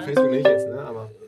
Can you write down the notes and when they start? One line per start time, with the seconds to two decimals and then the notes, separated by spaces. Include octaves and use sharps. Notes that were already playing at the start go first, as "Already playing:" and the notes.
Already playing: D#4
0.16 C4 C5
0.45 G4 D5